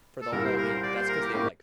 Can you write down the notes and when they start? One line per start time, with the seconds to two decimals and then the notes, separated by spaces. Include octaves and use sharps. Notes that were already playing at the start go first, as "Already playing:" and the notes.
0.21 A4
0.32 C2 A#2 G3 A#4
0.45 C5
0.57 A#4
0.70 C5
0.83 D5
0.95 C5
1.08 A#4
1.21 G4
1.33 A2 A#3 G4